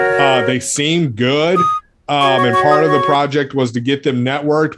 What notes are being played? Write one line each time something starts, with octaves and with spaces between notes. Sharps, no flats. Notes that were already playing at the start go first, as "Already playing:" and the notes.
Already playing: F#4 A#4 C#5
D#6
F#4 C#5 C#6
C#6
C#6
D#6
C#6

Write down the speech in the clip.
uh, they seem good. Um, and part of the project was to get them networked.